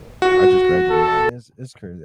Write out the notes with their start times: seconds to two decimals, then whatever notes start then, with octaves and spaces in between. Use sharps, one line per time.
0.22 F#4
0.90 A4